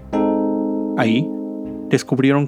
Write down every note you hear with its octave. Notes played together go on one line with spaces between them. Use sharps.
G#3 C4 D#4 A4